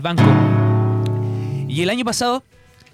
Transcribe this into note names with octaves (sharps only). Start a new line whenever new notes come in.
A2 C#3 F#3 D#4